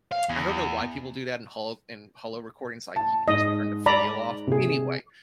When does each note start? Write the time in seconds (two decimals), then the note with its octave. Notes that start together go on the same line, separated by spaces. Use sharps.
0.12 F5
0.30 E2
2.96 A5
3.28 G#2 D#5
3.86 D5 A#5 B5
4.47 C3 G#4